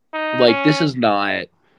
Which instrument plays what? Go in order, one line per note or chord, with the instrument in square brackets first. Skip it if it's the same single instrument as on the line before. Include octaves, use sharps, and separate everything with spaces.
[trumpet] D#4
C#4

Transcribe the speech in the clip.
like this is not